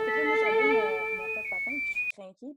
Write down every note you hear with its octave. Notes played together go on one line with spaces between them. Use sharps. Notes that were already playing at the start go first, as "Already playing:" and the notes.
Already playing: A4
B6
C7
D7
C#7
D7
D#7
C#7
D7
D#7